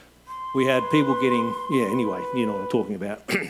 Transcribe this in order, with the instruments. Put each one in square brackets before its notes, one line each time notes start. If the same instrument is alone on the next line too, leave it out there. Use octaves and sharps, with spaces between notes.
[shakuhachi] C6
[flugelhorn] B4
B4